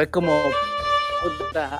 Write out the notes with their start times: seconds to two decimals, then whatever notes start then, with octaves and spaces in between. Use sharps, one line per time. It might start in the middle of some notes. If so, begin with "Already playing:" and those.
0.21 C5
0.52 D5
0.82 D5
1.12 D5